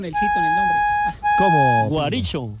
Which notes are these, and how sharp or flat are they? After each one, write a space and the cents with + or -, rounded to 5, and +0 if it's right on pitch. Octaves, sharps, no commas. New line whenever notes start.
G#5 +0
G#5 +5